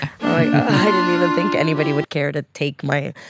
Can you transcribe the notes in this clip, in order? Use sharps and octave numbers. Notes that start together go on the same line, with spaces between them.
A#3 D4
D4 F4
E4 G4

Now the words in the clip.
I'm like, oh, I didn't even think anybody would care to take my